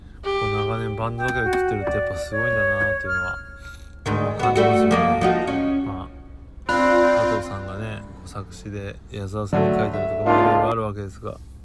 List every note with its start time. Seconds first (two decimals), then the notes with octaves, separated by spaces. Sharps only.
0.25 G4
1.18 G5
1.44 F#4
1.81 D5
2.31 C#5
3.07 F6
4.06 D2 G#2 D#3
4.39 B3 F#4
4.56 G3 A3 F#4
4.91 F3 A#3 D#5
5.21 F3 D#4 F#4
5.48 C#4
6.69 C4 D4 F4 B5 F#6
9.53 D3 F#3 A3
9.93 E5
10.26 C#2 A#3 D4 D#4 F4 A#4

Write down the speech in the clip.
こう長年バンドだけで食ってるってやっぱすごいんだなっていうのは、まあ感じますよね。まあ、加藤さんがね、作詞で矢沢さんに書いたりとか、まあいろいろあるわけですが、